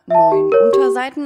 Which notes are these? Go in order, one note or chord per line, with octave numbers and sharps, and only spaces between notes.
E5 A5
G4
A#4 C#5
G4